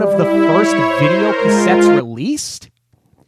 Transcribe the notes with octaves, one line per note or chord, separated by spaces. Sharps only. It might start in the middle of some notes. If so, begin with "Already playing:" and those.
Already playing: G3
E4
C#5
C5
A#4
G#3 F4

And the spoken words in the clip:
of the first video cassettes released.